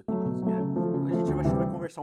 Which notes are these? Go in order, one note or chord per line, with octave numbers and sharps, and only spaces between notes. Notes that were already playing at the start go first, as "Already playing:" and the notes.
F#3 A3
B2
F#3 A3
C#3
F3 A3
C#3
F3 A3
D2
C3 E3 G3 C4